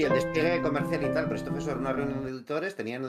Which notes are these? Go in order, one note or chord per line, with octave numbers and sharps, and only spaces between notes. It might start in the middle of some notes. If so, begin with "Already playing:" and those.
E3 C5
C3
C3
E3
C3 D5
E3
E3
C3
B2